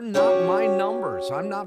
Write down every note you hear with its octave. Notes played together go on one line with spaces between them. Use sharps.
C#4 F#4 G4 C#5 G5